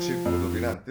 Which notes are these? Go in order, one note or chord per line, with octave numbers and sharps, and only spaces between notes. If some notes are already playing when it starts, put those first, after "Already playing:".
Already playing: F3
F2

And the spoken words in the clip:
ceppo dominante